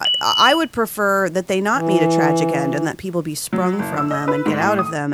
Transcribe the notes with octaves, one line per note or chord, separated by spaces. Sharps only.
F#7
E3
F#3
F#1
E6
D#5
B4
G#2
A2
D#6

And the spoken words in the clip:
I, I would prefer that they not meet a tragic end and that people be sprung from them and get out of them.